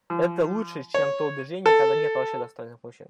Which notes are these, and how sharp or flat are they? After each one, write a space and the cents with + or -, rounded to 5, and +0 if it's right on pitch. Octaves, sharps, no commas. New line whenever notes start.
F3 -35
C#5 -5
A4 +10